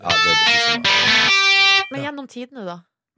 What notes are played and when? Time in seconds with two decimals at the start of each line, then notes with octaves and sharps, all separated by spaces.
0.11 A4
0.46 A#3
0.85 G3 B3
1.08 A3 B3
1.28 G4